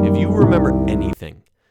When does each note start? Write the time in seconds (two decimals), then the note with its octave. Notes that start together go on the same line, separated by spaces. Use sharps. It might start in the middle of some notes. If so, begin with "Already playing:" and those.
Already playing: F#2 D#3 G3 A#3 D5
0.39 C2 C3 D#3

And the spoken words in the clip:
If you remember anything